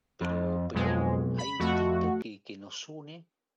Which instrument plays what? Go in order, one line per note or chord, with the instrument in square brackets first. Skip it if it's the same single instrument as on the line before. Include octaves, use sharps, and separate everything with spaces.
[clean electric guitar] F2
[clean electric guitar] B1 [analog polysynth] F2 G#3
[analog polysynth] B5
[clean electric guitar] F2 [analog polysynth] A3 F#4